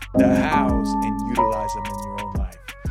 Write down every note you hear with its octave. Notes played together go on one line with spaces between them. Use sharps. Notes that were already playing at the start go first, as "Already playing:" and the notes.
C#2 F#2 C4 D#5
G#3 C#4 A5 D6
C#5 A#5 B5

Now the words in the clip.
the hows, and utilize them in your own life.